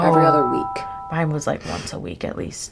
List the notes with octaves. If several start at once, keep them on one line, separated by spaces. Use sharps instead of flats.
G5 B5 E6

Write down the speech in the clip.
every Oh. other week. Mine was like once a week at least.